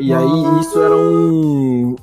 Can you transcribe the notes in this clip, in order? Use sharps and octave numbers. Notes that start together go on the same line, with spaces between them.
E3
E4
G#4